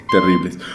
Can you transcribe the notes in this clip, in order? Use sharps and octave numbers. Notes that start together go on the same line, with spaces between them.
C6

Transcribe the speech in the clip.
terribles.